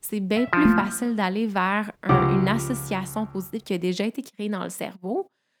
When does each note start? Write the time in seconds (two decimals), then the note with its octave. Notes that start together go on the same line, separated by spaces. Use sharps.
0.36 E5
0.53 F3
0.65 A3 A#3
2.09 C#2 F3 G4 F#5 D6